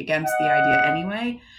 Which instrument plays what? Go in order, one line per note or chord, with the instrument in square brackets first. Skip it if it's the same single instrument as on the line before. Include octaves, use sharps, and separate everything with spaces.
[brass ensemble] D#5 F#5